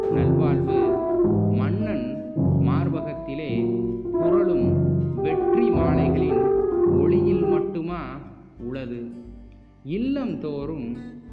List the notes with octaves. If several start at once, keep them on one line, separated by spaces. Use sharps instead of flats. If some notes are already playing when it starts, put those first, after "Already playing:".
Already playing: G4 A4
F2 C#3 E3
F4 G4
E4 F#4
E4 F#4
D#4 F4
G#2 E3 G3
D#4
D#4
F#2 C#3 E3
E4
A#2 F#3
F4
E4
D#4 F4
F#2 C#3 E3
G4
F#4
F4 G4
E2 C3 E3 E4 F#4
E4 F#4
F#4 G#4
F#4 G#4
G4 A4
G4 A4
F#4 G#4
F4 G4
F#2 D3 F3 G#3
G#4
F4 G4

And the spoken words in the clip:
நல்வாழ்வு மன்னன் மார்பகத்திலே புரளும் வெற்றி மாலைகளின் ஒளியில் மட்டுமா உளது? இல்லம் தோறும்